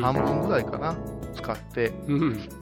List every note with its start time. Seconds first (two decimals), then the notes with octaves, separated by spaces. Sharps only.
0.15 C#2 A2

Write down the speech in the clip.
半分ぐらいかな、使ってうん。